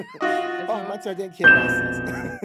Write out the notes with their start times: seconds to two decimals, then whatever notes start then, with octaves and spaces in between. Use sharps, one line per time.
0.21 F4 F#4 D#5
1.44 A#1 F2 G#2 B2 G6 E7